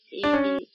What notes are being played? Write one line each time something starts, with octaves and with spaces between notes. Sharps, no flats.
D4
C#4